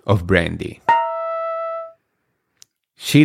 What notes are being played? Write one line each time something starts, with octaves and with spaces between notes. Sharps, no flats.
E5 A#5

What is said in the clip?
of Brandi. She